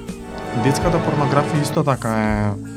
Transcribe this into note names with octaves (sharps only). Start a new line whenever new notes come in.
G#2 D#3 F#3 A3 F#5 A5
F#5 A5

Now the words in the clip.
детската порнографија исто така е